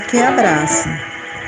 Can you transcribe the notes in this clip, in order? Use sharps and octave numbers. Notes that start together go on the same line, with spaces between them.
D3 E3 C4 G#4 A4 C5
C4 D#4 F#4 C#5 F#5
A#3 D#4 G4 A4 C#5 G5
D4 E4
E4 C#5